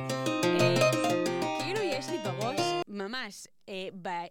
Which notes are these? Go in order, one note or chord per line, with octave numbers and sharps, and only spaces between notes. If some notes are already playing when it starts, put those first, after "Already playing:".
Already playing: C3
C4
D#4
F3
C3 D#5
C4
D#5
D#4
F5
F3
C3 G4
D#4
C3
G3
C3
D#4
C3
G3
D#3 F4